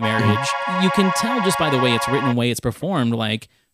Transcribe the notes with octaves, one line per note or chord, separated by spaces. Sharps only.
C#5 F5 G#5 A#5 B5 C#6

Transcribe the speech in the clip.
marriage. You can tell just by the way it's written and way it's performed, like